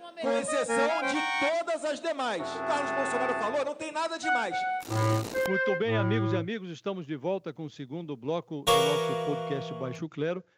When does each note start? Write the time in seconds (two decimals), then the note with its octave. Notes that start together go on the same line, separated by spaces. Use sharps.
0.23 A#3
0.48 D#5
0.69 A#3 A#4 G#5
0.89 F5 G#5
1.02 C#4 C5 G5
1.14 F#5 G5 A#5 C#6
2.39 F#2 C3 E4 F#4 G#4 A5
4.24 F#5
4.50 F#5
4.89 A2
5.34 C5
5.51 C5
5.87 A2
8.67 E3 F#4 A#4 C#5 F5 D6